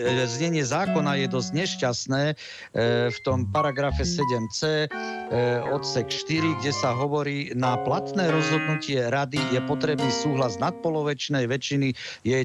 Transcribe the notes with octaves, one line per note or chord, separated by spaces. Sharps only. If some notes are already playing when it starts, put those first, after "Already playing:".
F4 A#4
F#3 E5
G#4
C7
G2
C#6
A6
D2
F3
B5
A3 F#4 G5
A#4 G#5
C#3 G4
G#2 F4 C6
D5 C6
C#3 C5 F#5
D#3 C#4
C3 F5 A#5
A#3 A#4 B5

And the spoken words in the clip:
e, znenie zákona je dosť nešťastné e, v tom paragrafe 7c e, odsek 4, kde sa hovorí, na platné rozhodnutie rady je potrebný súhlas nadpolovečnej väčšiny jej